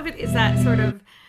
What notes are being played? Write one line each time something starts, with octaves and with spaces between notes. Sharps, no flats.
E2 B2 G3 E5
E5